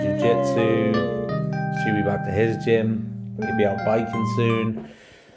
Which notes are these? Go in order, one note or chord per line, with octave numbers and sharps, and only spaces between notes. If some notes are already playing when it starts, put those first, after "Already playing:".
Already playing: C3 G3
F4
G#4
D5
C3 D#3 G3 D#5
G5
G5
A#2 G3
G5
F5
A#2 G3 C6
D6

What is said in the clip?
jujitsu. Stewie back to his gym. He'll be out biking soon,